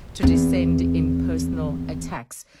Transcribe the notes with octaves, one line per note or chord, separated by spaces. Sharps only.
E2 C4